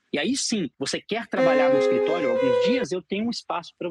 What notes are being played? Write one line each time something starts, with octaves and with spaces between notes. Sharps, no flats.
C4
G#4
C5
B4